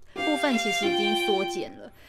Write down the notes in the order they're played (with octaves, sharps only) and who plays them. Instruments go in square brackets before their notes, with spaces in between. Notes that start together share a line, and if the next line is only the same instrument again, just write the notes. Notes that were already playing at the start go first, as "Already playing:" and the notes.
[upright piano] G4 [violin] F5
[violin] F5
[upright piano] F4 [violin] G5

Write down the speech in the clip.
部分其实已经缩减了，